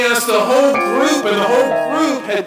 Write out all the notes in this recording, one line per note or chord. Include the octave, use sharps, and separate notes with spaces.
B3 D6
C4 F4 G#5 D6 C#7 D7
D#3 G#5 A#5
E5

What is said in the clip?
asked the whole group, and the whole group had